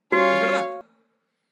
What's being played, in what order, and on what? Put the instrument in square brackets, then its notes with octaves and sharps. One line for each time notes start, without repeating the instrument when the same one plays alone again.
[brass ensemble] G3 C#4 [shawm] F4 [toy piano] F#4 [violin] C#5 F5